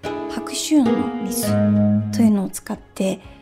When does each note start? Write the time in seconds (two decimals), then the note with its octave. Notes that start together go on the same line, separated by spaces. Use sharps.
0.03 D4 E4 G#4
0.85 A#3 B3 G#4
1.43 G#2 G#3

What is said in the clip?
白州の水というのを使って